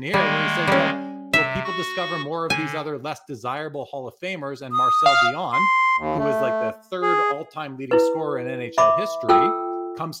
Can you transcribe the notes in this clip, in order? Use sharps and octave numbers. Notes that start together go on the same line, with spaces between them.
D#3 G3 G#3 A#3
G3 C#4
C3 E5
F#4 C#6
D3 G#5
D#6
F5
C6
D#2
A3
G#4
E4 B4
E5 B5 D6
F4 A4 G5 E6